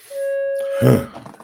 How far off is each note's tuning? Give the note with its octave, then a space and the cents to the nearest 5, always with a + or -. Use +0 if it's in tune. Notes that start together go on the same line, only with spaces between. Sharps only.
C#5 -10